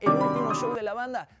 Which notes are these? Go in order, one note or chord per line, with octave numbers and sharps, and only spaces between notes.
C3 D#3 G3 D4 D6
B5
C6
D#6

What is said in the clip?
el último show de la banda.